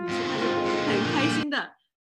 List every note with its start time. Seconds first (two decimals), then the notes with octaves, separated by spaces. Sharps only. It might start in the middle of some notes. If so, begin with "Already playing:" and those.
Already playing: F4
0.09 G#2 C4
0.25 D#3 C4
0.41 G#2 F4
0.57 G#3
0.66 G#2
0.73 A#2 D3
0.88 A#2 D#3
1.05 A#2 F3
1.20 A#2 G3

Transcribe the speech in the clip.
于是他又很开心的，